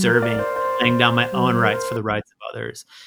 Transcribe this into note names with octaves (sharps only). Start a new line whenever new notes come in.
A#4
D5
C5
C5
A#4
C5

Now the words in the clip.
serving laying down my own mm-hmm. rights for the rights of others